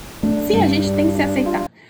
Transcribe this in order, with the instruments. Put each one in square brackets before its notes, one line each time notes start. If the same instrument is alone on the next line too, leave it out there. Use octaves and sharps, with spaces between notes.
[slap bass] A3 [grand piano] D4
[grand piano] G2 [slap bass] G3
[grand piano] D4
D4
F4